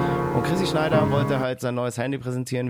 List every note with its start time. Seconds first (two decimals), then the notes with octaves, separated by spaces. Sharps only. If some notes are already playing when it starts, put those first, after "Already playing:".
Already playing: F1 D#2 C#3 F3 A#3
0.92 C#3 G#3 D#4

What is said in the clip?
Und Chrissy Schneider mhm. wollte halt sein neues Handy präsentieren.